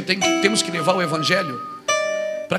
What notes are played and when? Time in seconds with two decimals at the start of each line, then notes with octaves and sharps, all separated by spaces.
0.21 E4 F#5
0.76 D#6
1.89 D5 D#5